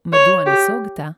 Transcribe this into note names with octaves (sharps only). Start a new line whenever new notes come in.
C#5
G4